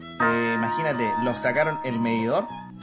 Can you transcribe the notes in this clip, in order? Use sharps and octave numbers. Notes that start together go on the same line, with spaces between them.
D#4 F4